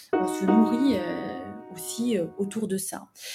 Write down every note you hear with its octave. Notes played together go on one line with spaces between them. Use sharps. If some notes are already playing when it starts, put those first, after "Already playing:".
D#4 F#4
D#4 F#4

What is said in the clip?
on se nourrit aussi autour de ça.